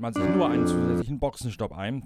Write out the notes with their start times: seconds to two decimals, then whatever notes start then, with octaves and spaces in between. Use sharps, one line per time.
0.16 F#2 D4
0.40 F2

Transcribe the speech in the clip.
man sich nur einen zusätzlichen Boxenstopp ein.